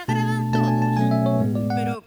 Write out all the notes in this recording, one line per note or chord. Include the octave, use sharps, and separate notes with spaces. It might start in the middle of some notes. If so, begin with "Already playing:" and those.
B2 A3 D4 A5
B2 A3 D4 A5
G#5
A5
B2 F#3 A3 C#4 G#5
E5
C#5
A2 G#3 B3
D5
F#5